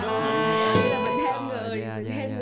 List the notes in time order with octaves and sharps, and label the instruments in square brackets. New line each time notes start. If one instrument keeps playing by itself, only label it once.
[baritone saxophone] A3
[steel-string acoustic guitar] B4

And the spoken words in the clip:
Rất nhiều nha. có nghĩa là mình thêm người yeah, mình yeah, thêm yeah.